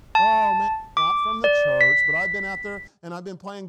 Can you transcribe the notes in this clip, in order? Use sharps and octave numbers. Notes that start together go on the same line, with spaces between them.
A5
D6
D5
B6